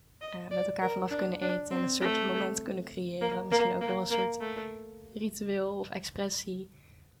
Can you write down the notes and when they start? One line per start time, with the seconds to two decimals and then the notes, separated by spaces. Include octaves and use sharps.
0.21 D#5
0.51 D5
0.82 A#4
1.11 D4
1.41 D4
1.71 C4
2.01 A3
3.21 A#3
3.51 A#3
3.81 A#3
4.10 A#3
4.40 A3